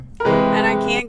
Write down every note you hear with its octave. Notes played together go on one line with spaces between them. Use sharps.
A#4
C3 E3 G#3 B4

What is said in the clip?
and I can't